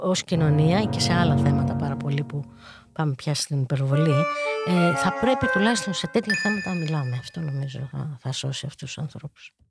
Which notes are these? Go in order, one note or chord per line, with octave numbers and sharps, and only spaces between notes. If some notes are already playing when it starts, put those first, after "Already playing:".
F#1 C2 A2 C#3 A#3
D4
D5
D6
A4
F5
C#4
C#4
C5
A6 D#7